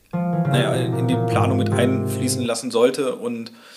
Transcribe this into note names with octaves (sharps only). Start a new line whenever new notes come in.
F3
E3
C#3
C3
B2
A#2
A#2
G#2
C3